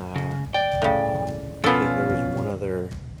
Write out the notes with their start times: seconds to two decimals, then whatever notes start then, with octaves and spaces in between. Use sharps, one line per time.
0.16 C#3
0.54 D5 G5
0.82 A2 C#3
1.64 F2 B2 B3 C#4 F4 A4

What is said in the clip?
uh, um, I think there was one other